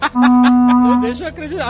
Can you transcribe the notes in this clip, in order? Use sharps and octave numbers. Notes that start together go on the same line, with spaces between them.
B3